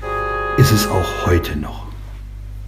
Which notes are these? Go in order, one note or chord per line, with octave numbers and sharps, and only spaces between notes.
F3 G3 F#4 G#4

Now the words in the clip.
ist es auch heute noch.